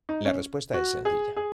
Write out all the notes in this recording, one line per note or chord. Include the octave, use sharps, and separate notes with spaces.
D#4
C#4
F#4
G#4
G#4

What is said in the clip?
La respuesta es sencilla